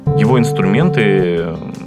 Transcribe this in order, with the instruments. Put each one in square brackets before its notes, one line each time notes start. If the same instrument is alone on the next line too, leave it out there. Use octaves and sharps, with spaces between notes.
[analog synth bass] D3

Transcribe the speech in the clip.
Его инструменты,